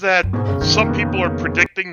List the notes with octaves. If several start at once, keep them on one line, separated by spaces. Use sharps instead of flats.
F#2
G#2 B2
F#2 C#3
F#2 D#3
F2 A#3
B3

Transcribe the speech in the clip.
that some people are predicting